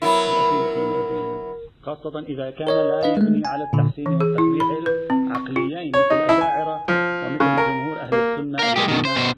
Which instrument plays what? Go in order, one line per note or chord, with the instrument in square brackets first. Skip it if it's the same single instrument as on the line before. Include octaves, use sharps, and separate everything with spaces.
[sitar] F#3 B3 E4 [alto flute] A#4
[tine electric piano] A#4 C#5 D#5
D4 B4 D#5 F5
G#3 A3
G#5
A#2 D3
[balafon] E3
G#4
E4
B5
B4
C4
C#6
F4
[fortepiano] C#5
D#4
E4
G#5
F3
C#3
A#4
A#3
[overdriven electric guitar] A#4 F5
G#3 G4
B2 D#3
C5
B2 C5